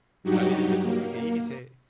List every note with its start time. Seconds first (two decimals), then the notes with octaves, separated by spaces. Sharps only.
0.23 G2 F#3 D#4 F#4 G4
0.82 A#3